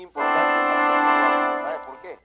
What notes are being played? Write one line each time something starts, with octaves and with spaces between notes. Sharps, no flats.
B3 C4 D4 E4 A4 C5